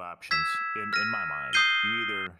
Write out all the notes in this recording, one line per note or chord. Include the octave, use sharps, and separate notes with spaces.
E6 G#6 B6 E7
F6 A#6 D#7
D#6 G6 C7 D#7 G7